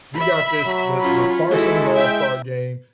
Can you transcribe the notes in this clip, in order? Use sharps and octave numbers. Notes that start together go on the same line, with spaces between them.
E5 B5
F#3
C#4 F4 B5
G#3 E4 F#4 A4
E5 G5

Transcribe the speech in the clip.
We got this the the farce of an all-star game.